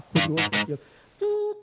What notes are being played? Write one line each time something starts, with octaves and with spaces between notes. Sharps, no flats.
G2
G#2
G#2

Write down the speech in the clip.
curioso com aquilo, tu,